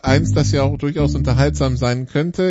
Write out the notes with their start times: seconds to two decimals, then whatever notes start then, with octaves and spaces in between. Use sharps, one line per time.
0.06 G1 G#2 C4
1.00 D2 D4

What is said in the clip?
eins, das ja auch durchaus unterhaltsam sein könnte.